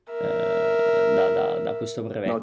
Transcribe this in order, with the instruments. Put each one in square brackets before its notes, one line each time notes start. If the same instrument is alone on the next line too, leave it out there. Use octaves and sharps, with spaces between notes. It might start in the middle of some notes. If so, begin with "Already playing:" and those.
[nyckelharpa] A#4 E5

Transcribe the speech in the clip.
eh, da, da- da questo brevetto?